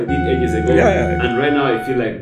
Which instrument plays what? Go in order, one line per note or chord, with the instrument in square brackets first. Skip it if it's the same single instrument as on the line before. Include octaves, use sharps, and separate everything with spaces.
[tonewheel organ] D#2 F3 [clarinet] F#5